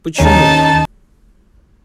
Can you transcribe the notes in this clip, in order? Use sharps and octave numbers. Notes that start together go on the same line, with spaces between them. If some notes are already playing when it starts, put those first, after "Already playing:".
D#2 D#3 C#4 D#4 A5